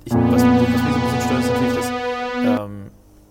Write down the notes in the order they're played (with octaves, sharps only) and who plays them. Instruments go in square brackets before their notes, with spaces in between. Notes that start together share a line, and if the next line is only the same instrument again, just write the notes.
[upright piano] F2 A#2 [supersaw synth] B3